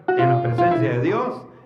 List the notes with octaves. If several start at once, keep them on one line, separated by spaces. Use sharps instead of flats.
F#4
F4
F4
E4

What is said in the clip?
en la presencia de Dios,